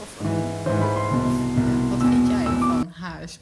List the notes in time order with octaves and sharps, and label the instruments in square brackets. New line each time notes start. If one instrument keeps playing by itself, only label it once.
[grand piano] G#2 E3
G#2 E3 C5
B5
C6
C2 B2
C2 B2
E2 B2 E6
E2 B2 E6
D6